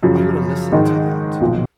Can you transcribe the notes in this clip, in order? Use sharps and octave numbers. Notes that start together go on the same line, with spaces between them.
F#2 C#3 F3
G#2 D#3 G#3 D#4
B1 A#2 F3